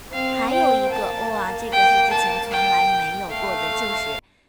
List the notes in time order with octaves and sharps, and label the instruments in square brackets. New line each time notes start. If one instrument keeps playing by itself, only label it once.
[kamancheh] C4 [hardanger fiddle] F5
[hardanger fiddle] G5
[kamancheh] A#3 [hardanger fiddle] A5
[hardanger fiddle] G5
A5
G5
[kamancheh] A3 [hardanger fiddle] F5